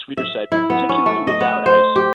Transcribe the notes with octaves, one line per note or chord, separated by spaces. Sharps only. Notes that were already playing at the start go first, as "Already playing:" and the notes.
E5
E4
B3
C#4
A3
D#5
B3
C5
G4